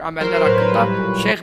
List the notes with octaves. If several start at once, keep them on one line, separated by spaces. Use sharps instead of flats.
F#3 A#4 C5
A#4 C5
A2 B4 C#5
B4 C#5
G3
A#2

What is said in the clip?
ameller hakkında Şeyh